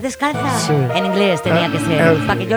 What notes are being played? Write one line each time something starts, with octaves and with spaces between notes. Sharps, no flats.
A2 E3 F#5 D6
A#4 D#5 F5
A2 C#4 D4 E6 G6 D#7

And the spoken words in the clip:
descalza? Sí. En inglés tenía Eh, que ser, para que yo